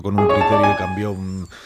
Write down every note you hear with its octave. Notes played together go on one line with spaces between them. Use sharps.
G#4
C#5
A5
D5
G#5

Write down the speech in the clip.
con un criterio y cambió un-